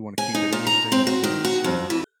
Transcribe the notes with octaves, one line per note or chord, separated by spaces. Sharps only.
G#5
D#4
A#2
A#5
C4
F#4
D#3
F#4
F2
E3